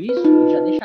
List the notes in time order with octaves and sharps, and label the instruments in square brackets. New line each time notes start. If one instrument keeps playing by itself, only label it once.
[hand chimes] B4
F4
D#4